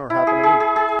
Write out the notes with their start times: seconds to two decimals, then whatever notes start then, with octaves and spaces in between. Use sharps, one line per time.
0.10 E4
0.27 G#4
0.43 G#4
0.60 G#4
0.76 G#4